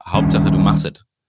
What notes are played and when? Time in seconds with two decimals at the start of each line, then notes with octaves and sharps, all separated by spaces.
0.14 D#3 G3 C#4 D4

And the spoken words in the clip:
Hauptsache du machst es.